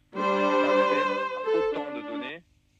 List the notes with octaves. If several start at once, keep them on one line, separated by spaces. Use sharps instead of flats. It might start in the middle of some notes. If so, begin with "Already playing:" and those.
G3 D4 C5
A4
D4